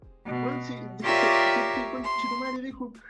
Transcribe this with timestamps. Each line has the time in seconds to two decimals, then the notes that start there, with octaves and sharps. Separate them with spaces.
0.25 B2
1.03 F4 G4 A#4 C#5 D5 E5
2.04 C6